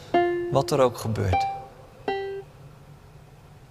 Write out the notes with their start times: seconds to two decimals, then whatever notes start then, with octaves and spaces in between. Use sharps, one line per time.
0.14 F4
1.33 G5
2.08 G4